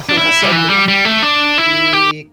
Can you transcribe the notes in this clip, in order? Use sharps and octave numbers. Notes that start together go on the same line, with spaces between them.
D4
E4
G3
E3
G3
G3
A3
D4
E4
G4